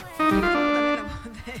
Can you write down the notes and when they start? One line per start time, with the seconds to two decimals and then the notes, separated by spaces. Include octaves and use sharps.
0.19 D#4
0.31 G3
0.43 F4
0.54 D4